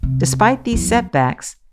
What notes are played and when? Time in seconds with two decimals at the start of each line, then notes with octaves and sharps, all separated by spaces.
0.03 C3
0.73 E2 F#3